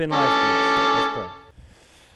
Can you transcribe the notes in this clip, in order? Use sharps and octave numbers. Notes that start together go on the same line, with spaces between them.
C#4 A4 D6